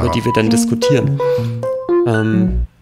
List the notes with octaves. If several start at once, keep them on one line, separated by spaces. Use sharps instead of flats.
B5
A#3
B4
C#3
B4
A#2
C5
F4
F#6
F#3
A#1